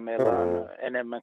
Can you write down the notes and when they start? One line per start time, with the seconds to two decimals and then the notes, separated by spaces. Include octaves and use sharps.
0.19 C3
0.25 A2
0.31 F#2
0.37 F2